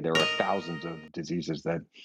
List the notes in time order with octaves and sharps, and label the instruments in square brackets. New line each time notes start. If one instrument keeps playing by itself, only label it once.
[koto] A#4 D#5